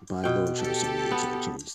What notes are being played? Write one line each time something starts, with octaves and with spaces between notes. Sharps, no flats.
B2 G5
G4 A4
B3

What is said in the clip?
Buy lower chart summary until it changes.